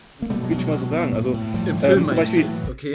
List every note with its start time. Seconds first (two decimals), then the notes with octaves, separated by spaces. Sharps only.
0.22 A#3
0.30 B2 G3 A3
0.44 F#3 G#3
0.50 B2
0.58 F#3 G#3
0.71 B2
0.92 B2
1.12 A2
1.34 A2
1.54 A2 F3 G3
1.74 A2
1.96 A2
2.16 A2
2.36 A2 E3 F#3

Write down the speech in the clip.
will ich mal so sagen. Also, Im Film ähm, zum Beispiel, okay.